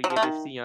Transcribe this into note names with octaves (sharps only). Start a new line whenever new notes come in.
F#3
F3
A3
D#3